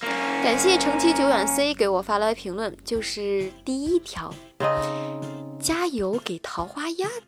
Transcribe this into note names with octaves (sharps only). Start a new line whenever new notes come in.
A#3 C#4
C#3 C4 D#4 D#5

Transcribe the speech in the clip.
感谢长期久远 C 给我发来评论，就是第一条，加油给桃花鸭